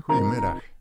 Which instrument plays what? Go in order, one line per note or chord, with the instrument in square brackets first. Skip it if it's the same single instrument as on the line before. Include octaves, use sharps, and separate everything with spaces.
[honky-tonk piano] C3 F3 C4 D#4 A#4 A#5